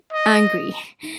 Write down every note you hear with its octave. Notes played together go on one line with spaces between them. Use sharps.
D#5